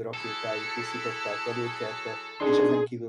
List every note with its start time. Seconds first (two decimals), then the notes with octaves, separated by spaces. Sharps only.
0.14 F#3 E4 G#4 A4
2.40 D4 D#4 G#4 C6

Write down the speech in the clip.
rakétáig pusztították el őket, és ezen kívül